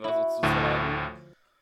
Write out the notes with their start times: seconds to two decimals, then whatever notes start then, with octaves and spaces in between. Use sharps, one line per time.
0.04 E4 F#4
0.43 D2 A2 F3 A3